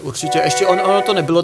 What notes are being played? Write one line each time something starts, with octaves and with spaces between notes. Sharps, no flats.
F#4 B4 D5 F#5